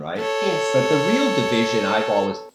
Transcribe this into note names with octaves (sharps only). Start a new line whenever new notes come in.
A4 C#5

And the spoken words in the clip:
right? Yes. But the real division I've always